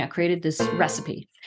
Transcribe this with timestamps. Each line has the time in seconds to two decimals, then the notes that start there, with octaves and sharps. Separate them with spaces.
0.59 A#2 A3 A#3 C5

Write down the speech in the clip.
I created this recipe,